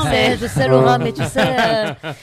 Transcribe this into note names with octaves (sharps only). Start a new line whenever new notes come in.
C3